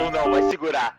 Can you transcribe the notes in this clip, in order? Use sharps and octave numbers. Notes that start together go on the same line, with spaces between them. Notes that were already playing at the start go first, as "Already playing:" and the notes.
Already playing: F5
D4 G4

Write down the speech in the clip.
Ou não, vai segurar?